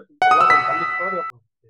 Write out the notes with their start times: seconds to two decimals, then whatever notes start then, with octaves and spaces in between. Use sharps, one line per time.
0.22 F#5
0.31 D#6
0.41 E6
0.50 B6